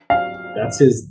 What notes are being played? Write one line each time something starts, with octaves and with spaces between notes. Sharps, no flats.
F5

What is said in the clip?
That's his.